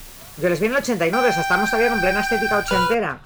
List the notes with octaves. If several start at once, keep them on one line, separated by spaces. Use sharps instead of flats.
G5
B4 F6